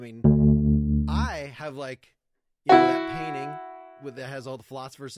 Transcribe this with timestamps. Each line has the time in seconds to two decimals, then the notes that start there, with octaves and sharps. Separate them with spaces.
0.24 D2
2.69 E4 F#4